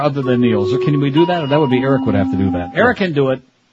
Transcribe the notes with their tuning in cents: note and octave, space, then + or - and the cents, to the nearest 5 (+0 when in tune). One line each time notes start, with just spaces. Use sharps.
F#4 +0
A#5 +45
C4 +20